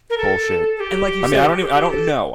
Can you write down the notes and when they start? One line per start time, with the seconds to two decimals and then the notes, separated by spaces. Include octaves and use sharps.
0.10 A#4
0.18 A4
0.76 A4
0.80 G4
1.62 A4
1.65 G4
1.90 A4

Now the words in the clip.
bullshit. And like you I said, mean, I don't even I don't know.